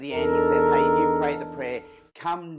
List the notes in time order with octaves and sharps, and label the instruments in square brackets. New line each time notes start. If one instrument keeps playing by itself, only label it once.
[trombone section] E2 D4 D#4 A4 A#4